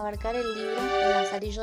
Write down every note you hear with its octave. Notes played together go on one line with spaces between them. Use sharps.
E6 G#6
G4 D5 F#5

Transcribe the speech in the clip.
abarcar el libro El Lazarillo